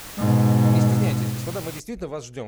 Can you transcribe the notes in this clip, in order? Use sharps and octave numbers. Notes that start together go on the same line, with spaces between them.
G#2 B2